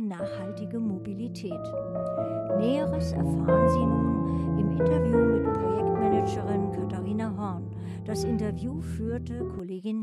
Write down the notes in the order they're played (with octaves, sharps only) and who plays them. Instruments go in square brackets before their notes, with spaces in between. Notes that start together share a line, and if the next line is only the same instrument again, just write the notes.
[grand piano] A2 D5
F3
A2
F3
A2 D#5
C#5
F3
D#5
A2 E5
F3 C#5
E2
C#3 E3
E2 C5
C#3 E3
E2
C#3 E3
E2 B4
C#3 E3 A#4
G#2 A4
A4
F3 G4
G4
G#2 F#4
F3 G4
G#2 F#4
F3
G#2
F3
E2 G4
B2
E2
B2
F#4